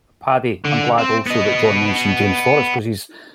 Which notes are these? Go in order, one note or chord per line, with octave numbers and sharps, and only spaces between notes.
D3
C4
B3 D#5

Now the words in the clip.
Paddy, I'm glad also that John mentioned James Forrest because he's